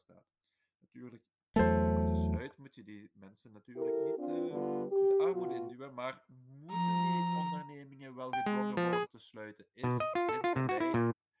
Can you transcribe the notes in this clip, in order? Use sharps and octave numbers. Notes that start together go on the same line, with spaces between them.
E2 F#3 A3 A4 C5
E4 G4 A4 A#4
C4 D4 F4
D3 G3 B3 F4 B4
G4
B2 F4 F#4
F3 A#5
G5
G#3
F3
G#4
B2
D#5
F4
A4
F4
C3
F#4
E4
A#2